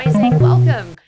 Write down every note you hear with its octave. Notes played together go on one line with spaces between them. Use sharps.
D#3
G#3
B3
D#3
B2